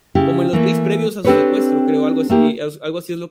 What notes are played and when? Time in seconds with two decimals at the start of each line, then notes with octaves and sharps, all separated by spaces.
0.15 C#3 E4 G4
0.53 E3 A3 A#3
1.24 C4 D4 G4 A4 B4 C#5
2.29 A3 A#3 G4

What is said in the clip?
como en los días previos a su secuestro, creo, algo así, algo así es lo